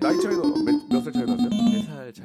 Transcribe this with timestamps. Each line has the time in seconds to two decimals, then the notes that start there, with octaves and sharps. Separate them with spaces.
0.02 D#4
0.10 F4
0.19 F#4
0.31 F4
0.44 D4
0.56 D#4
0.67 D4
0.91 B3
1.15 B3
1.28 B3
1.39 B3
1.52 G#3
1.59 A#3
1.67 G#3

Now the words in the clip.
나이 차이는 몇살 차이 나세요? 네살 차이.